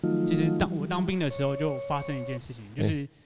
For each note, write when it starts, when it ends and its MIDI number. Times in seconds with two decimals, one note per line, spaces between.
0.03 0.65 51
0.03 0.65 53
0.03 0.65 54
0.03 0.65 57
0.03 0.65 63
0.03 0.65 65
0.66 1.08 52
0.66 1.08 54
0.66 1.08 55
1.31 2.37 73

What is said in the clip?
其实当我当兵的时候就发生一件事情，就是